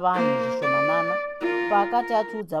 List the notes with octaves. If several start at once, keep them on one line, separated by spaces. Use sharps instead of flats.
A#3 C5
D5
F4 A#4
A#4